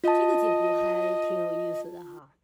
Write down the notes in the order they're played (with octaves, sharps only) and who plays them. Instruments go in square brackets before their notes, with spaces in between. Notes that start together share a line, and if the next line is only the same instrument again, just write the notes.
[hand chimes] F4 A5 [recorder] D#5